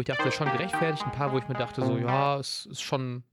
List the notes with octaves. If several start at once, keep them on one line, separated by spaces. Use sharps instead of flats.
D5
D#3 C5
A#3 G4
D#3 G4
G#3
G#3
G#3
C3
G3